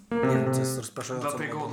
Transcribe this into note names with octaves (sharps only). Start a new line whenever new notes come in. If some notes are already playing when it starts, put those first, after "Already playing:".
A#3
C3
A3
C3